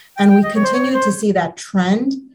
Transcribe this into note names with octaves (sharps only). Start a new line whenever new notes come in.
G5
G5
D#5
C#5
C5
C#5
C5